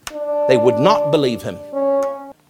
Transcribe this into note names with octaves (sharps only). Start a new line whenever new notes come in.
D4
C#4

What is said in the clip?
They would not believe him.